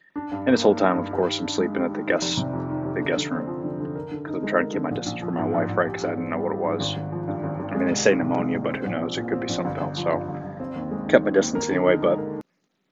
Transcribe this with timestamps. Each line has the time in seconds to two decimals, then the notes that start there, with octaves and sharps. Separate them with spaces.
0.16 D4
0.32 G2
0.48 A#3
0.63 D#3
0.79 D4
0.95 G2
1.11 G4
1.26 D#3
1.42 D4
1.58 G#3
1.74 G4
1.89 D#3
2.06 D#3
2.21 F1
2.37 C3
2.53 F2
2.69 D#3
2.85 F1
3.00 D3
3.17 D3
3.32 C4
3.47 F3
3.63 D3
3.80 D3
3.96 A#4
4.12 D3
4.27 D#4
4.43 G#3
4.59 A#4
4.74 D3
4.91 A#1
5.06 A#1
5.22 F3
5.38 G#2
5.54 A#1
5.69 A#1
5.85 G4
6.01 G#2
6.17 C4
6.32 G3
6.49 G4
6.64 G#2
6.80 G#1
6.96 G#1
7.12 F3
7.28 G2
7.43 G#1
7.59 G#1
7.75 G#3
7.91 C2
8.06 D#3
8.22 C3
8.38 G#3
8.55 C2
8.71 C4
8.86 A#1
9.02 F3
9.17 A#2
9.33 C4
9.49 A#1
9.65 G1
9.81 G1
9.97 F3
10.12 G2
10.29 G1
10.44 G1
10.60 C4
10.76 D#2
10.91 G#3
11.07 D#3
11.23 C4
11.39 D#2
11.55 A#4
11.70 D3
11.87 D#4
12.02 G#3
12.18 A#4